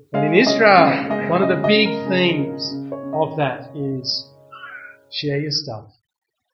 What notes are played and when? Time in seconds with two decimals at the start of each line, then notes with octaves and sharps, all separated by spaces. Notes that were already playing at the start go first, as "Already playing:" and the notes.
0.14 G#3 F5
0.46 C#4 D#5
0.78 C#3 F5
1.10 G#3 D#5
1.42 C#4 D#5
1.64 D#5
1.75 C#3
1.85 A#4
2.06 C#3 G#4
2.39 C#3 A#4
2.71 C#3
2.92 C#5
3.03 C#3
3.13 D#5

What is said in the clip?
And in Israel, one of the big themes of that is share your stuff.